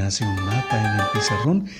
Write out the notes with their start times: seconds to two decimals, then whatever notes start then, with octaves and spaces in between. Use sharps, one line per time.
0.22 A5
0.37 D5
0.51 G4
0.70 G#5
0.84 G5
0.99 D5
1.15 G#4
1.27 C6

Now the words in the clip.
hace un mapa en el pizarrón